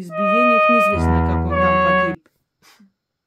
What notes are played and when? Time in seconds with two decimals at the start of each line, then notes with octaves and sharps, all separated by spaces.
0.12 D#5
0.94 E2
1.52 F#3 C#5